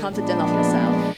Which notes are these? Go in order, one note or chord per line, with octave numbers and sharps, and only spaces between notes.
A#2 F3 G#3 B3 D4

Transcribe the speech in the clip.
confident of yourself.